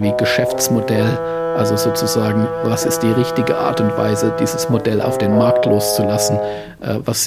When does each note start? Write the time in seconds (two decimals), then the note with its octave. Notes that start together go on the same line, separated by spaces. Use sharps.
0.01 B2
0.48 C3
0.95 E3
2.82 E3
4.70 D3
5.00 C3
5.32 B2
5.62 G#2